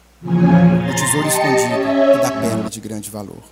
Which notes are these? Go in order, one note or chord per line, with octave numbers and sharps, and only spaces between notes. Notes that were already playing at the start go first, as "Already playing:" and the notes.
E2 A#2 C#3 F3 C#4 G#5
A#5 C6 A6
G4 D#5 A5 C#7
C#4 C#5 E5
F#2 A2